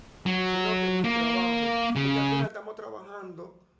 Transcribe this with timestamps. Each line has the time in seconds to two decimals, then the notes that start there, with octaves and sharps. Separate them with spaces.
0.26 F#3
1.04 A#3
1.96 C#3